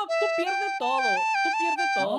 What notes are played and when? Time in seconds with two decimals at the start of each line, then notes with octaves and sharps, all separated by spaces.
0.09 E5
0.46 G5
0.81 A5
0.98 G5
1.17 A5
1.35 G5
1.54 A5
1.77 G5